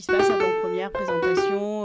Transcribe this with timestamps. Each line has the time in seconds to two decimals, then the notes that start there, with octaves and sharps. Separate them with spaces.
0.09 F#4
0.19 G4
0.30 G4
0.40 A4
0.95 C5
1.08 B4
1.22 F#4
1.37 G4